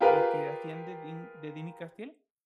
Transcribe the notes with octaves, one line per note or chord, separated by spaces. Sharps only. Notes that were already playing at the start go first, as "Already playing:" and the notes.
F4 G4 G#4 A#4 B4 F5